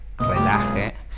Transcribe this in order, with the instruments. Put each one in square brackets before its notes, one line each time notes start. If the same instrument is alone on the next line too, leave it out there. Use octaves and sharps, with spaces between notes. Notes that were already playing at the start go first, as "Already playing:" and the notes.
[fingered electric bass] C2 A#2 [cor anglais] D#5
[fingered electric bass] C2 A3 [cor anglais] G4
[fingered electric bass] B1 G#3 [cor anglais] G#4